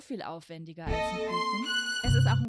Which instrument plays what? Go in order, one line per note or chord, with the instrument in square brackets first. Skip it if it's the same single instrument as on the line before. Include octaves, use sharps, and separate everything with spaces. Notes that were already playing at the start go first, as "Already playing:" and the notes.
[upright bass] A#3 C4 [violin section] A4 D#5
[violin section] C6
F#6
[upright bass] G2 C3